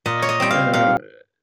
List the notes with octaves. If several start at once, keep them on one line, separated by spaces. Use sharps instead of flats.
A#2 D#5
C#5
D#5
G3 C4 G5
F5
A#2 F5